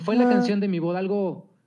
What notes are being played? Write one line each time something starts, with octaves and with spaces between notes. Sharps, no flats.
B3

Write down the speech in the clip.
Fue la canción de mi boda, algo